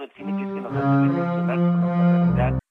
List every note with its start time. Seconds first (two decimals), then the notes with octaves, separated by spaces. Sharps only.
0.19 G3
0.69 C#3
1.08 F3
1.46 F3
1.80 F3
2.24 C2